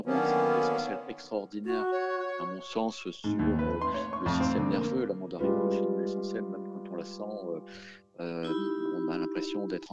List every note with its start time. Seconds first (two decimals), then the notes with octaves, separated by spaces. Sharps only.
0.06 D3 D#3 F#3 A#3 B3 C#4
1.65 F#4
1.92 C#5
3.24 G#2
3.39 D#2
3.59 B4
3.81 C6
3.94 C#5
4.13 C#6
4.26 F2
4.40 C4
4.58 D3
4.73 A#3
5.39 G3 G#3 F4 B4
8.43 D#4 E4 G4 B5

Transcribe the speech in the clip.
rouge, une huile essentielle extraordinaire à mon sens, sur euh, le système nerveux. La mandarine rouge, c'est une huile essentielle, même quand on la sent, euh, euh, on a l'impression d'être